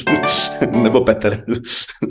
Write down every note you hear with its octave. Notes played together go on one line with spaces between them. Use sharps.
F#3 A3 D4 C5
D3 D5
G5
G3 A3 C#4